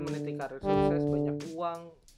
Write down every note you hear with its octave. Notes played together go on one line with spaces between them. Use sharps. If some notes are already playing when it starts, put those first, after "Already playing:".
Already playing: D3
D3 G3